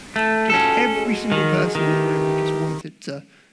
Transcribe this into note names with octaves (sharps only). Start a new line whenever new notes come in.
A3
G#2 C#4 F4 F#4 A4
G#3 F#4 G#4
D#3
D#3 E3 A3 G4